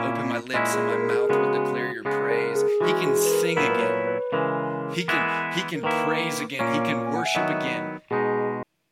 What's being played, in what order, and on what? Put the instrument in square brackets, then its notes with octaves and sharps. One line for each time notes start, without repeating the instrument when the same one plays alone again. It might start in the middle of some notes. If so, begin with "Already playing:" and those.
Already playing: [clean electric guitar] A#2 A#3 C#4 E4
[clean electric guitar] A#2 G#3 C#4 E4 [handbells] D#5
[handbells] G#4
A#4
A#4
G#4
[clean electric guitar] C#3 G#3 B3 [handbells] F#4
[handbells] G#4
F#4
[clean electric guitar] C#3 G#3 B3 [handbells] G#4
[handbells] A#4
G#4
[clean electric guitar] E3 G#3 C#4 [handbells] F#4
[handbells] G#4
B4
A#4
[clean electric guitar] A#2 F#3 B3 E4 [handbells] A#4
[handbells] B4
C#5
B4
[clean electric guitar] C#3 E3 G#3 [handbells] A#4
[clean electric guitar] E3 G#3 B3 E4
[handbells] A#4
[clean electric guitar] D#3 A#3 E4 [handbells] B4
[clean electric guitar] A#2 A#3 C#4 [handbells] C#5
[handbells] G#5
F#5
E5
[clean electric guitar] D#3 F#3 B3 E4 [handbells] D#5
[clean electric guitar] B2 G#3 D#4 [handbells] G#4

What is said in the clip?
open my lips and my mouth will declare your praise. He can sing again. He can, he can praise again. He can worship again.